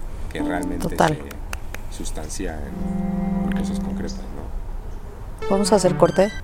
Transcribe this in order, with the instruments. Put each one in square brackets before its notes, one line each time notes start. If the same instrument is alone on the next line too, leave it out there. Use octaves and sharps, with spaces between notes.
[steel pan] D4
[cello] F3 G3
[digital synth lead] A4
F#3
D3
G6
B6